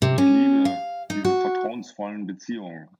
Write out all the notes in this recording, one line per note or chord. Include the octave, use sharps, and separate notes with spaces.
C3
C#4
F5
D#4
F#4